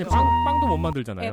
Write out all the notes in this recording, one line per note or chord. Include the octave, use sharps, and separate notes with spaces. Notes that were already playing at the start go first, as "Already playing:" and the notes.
E2 A#5